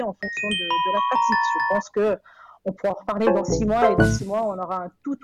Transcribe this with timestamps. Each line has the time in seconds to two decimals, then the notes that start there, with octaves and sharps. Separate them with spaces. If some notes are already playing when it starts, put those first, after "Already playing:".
0.23 A#6
0.37 D#7
0.51 G7
0.71 B5
0.97 C#6
1.15 A#5
1.32 A6
1.60 A6
3.27 F4 C5 C#5 G#5 A5
3.48 A#1 C#3 E3
3.82 A4 C5 E5 F5 C6
3.98 A#1 A2 D3 A3 F#6